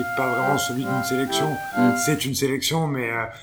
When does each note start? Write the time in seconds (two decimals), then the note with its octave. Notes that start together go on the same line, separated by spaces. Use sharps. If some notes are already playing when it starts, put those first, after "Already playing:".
Already playing: F5
0.36 G3 C4 G4
0.81 G3 C4 G4 F5
1.27 E3 A3 E4 G4 G5
1.72 G3 D4 F4 F5